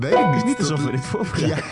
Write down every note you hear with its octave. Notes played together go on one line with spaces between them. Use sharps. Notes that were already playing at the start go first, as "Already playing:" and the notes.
B4 F#5